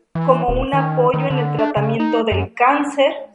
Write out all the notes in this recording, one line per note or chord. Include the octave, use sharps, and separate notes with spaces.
E3
D#1
D#3
D#3
D3
D4
C#3
D#4
F#2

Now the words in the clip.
como un apoyo en el tratamiento del cáncer,